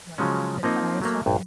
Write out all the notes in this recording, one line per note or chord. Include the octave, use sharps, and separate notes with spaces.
C#3 F3 F#3 G#3 C#4
F3 A#3 C4 D#4
F#3 A3 A#3
A#1 G2